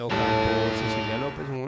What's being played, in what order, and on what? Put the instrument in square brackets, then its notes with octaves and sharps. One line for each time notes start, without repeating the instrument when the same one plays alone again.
[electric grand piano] A#1 D#2 G3 [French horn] A2 [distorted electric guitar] C#5 A5